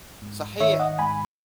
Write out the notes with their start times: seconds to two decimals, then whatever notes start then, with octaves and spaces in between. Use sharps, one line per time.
0.22 G#2
0.60 D#3 C#5 E5
0.79 D#5 F#5
0.99 G#2 G#5 B5